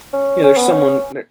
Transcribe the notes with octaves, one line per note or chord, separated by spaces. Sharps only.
C#4
C#4
B3
C#4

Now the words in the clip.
you know, there's someone,